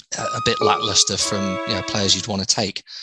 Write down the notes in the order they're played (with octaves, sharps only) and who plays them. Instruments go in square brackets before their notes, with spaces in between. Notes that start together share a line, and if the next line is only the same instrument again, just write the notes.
[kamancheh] D#6
[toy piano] G#4
[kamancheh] E4 C#5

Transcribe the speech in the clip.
a, a bit lackluster from you know, players you'd want to take.